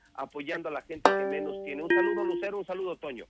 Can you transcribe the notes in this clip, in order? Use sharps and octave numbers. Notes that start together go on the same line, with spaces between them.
G3
F4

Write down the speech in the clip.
apoyando a la gente que menos tiene. Un saludo Lucero, un saludo Toño.